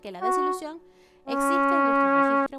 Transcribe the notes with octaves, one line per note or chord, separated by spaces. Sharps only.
F#4
C#4